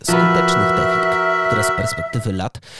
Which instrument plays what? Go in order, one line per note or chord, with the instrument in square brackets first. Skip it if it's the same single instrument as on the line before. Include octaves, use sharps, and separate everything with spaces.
[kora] F3 B4 [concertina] F#4 A#4 F#6 [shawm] E5